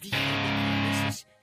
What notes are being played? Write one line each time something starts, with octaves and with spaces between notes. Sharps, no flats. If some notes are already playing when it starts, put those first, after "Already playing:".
G#2 C#3